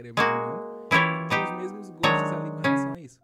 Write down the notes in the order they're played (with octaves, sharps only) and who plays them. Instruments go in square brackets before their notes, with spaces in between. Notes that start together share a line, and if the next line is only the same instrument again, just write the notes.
[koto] G#3 A#3 F#4
E3 E4 F4 G4 C#5
B3 D#4 G4
D#3 F#3 G#3 D4 C#5 A#5
C#3 C#4